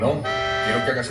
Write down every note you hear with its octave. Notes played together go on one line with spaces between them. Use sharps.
G3 E5 G5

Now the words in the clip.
no. Quiero que hagas